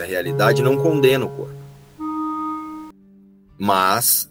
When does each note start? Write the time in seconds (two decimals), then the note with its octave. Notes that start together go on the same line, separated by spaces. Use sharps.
0.24 C#3
1.99 D#4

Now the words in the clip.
a realidade não condena o corpo. Mas,